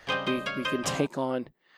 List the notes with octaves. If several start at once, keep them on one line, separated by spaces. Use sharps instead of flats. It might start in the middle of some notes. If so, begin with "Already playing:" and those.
C#3 G3 C4 C5 D#5
C5 D#5
C#5 F5
C5 D#5
C#3 G3 C4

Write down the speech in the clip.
We, we can take on